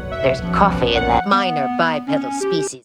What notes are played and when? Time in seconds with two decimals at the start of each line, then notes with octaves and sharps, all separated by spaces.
0.12 E5
0.42 F3
0.95 F#5
1.33 B3
2.08 C#4
2.41 G4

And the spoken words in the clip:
There's coffee in that minor bipedal species.